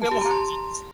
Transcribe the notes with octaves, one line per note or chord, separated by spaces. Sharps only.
A5
G4
A#5
C6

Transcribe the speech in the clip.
pelo Raditz.